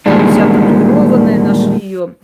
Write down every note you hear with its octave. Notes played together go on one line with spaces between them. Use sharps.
E2 A#2 D#3 G3 G#3 D4